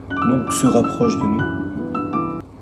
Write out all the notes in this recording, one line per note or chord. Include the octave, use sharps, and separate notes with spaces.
F#1 F#6
D6
E6
F#2 E3
F#1 D6
F#2 E3 E6
F#1 E6
F#2 E3 D6
F#1 B5
F#2 E3 F#6
G2
E3 B3
G2 E6
E3 B3 D6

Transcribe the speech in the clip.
donc se rapproche de nous,